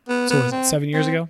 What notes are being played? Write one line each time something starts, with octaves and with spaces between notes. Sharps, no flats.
B3
B3
C4
C4